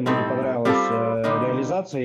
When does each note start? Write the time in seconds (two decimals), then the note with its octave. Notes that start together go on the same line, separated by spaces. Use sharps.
0.06 A2 G3 C4 D#4 A4
0.65 G3 C4 F4 A4
1.24 D3 G3 A#3 D#4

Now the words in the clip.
но не понравилась э, реализация,